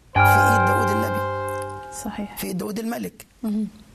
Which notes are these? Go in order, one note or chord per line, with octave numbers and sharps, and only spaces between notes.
G2 C5 G5 G#5 F6